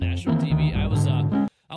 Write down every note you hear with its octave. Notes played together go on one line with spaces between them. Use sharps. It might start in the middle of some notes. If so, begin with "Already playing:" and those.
F2
D#3 E3 A#3 C4
D2 D#3
A#1 G2
G#2 B2 D3
G#3 C4 C#4